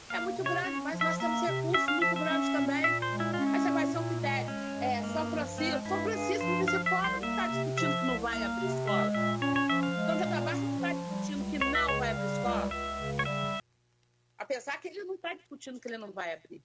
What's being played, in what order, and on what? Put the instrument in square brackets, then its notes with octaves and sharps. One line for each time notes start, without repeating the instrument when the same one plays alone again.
[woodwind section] A#3 [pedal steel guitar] F5
[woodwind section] C3
[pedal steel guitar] C#5
[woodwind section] C#4 [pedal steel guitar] C#5
[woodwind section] F3
[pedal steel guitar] E5
[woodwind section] A#3 [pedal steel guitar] E5
[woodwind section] C3
[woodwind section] C#4 [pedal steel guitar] E5
[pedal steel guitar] F5
[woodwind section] F3 [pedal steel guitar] E5
[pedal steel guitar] E5
[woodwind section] C#4
A#2
[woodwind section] A#2 [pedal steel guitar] E5
[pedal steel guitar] C5
[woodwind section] G#3
[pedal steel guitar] E4
F4
[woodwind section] C#4
[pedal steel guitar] E4
[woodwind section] A#2
A#2
G#3
[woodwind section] G#3 [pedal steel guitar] C#4
[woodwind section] G2
[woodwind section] G2 [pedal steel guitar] A#3
[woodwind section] F3
[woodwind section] G#3 [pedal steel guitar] C4
[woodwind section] G2 [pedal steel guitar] E4
[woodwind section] G2 [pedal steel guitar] G#4
[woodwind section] F3 [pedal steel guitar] C5
[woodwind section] F3 [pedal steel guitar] F5
[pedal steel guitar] E5
[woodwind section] C2
[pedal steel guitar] C5
[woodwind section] A#3 [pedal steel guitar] E5
[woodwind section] C3
[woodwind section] F3 [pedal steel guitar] E5
[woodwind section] C2
[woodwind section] A#3 [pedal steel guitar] F5
[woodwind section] C3
[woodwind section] G#3 [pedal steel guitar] E5
[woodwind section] A#2 [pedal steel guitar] E5
[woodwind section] C#4 [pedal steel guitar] C#5
[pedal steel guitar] C#5
[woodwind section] F3 [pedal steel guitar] E5
[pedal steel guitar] F5
[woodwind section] G#3
A#2
C#4
F3
G3
C#2
[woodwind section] C#2 [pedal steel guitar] C#5
[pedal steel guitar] E5
[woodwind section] C#3 [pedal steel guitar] C#5
[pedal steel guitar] F5
[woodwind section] G3
C#2
[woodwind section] C#2 [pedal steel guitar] E5
[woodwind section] C#3
[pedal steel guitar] C#5
[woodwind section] G3 [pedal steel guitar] E5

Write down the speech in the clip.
É muito grande, mas nós temos recursos muito grandes também. Aí você vai São Fidélis, é, São Francisco. São Francisco, município pobre, não está discutindo que não vai abrir escola. São João da Barra não está discutindo que não vai abrir escola. Apesar que ele não está discutindo que ele não vai abrir.